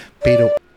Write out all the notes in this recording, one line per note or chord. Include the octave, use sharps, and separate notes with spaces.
D5